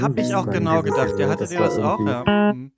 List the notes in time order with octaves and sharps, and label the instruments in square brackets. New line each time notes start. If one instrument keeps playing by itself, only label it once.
[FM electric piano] B2 D#4
G#4 A#4 B4
F4 B5
[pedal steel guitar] G#3